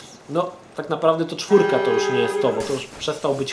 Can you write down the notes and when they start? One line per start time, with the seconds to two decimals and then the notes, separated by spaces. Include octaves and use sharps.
1.50 G3 G#4